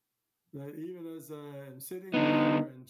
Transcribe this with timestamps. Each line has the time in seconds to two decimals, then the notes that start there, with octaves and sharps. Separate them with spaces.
2.14 D3 B3 D#4